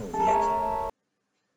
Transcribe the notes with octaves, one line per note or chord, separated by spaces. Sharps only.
A4
A#4
E5
C#5